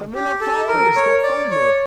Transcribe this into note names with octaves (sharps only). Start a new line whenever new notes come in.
G4
A4
A#4
C#5
D5
C#5